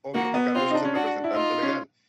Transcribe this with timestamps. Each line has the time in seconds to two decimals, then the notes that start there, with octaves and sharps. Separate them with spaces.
0.14 A#3 F#4
0.34 B3
0.55 C4 F4
0.70 D#4
0.75 D4
0.85 C#4
0.95 D4 F#4
1.24 E4
1.34 D#4 F4
1.63 C#4